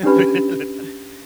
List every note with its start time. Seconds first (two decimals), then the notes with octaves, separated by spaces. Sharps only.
0.03 C#4 D4 G4 B4 B5